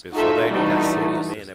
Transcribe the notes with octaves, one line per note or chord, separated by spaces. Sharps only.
D#4 F4 F#4 A4 E5
E3 G3 A3 D4 D#4 F#4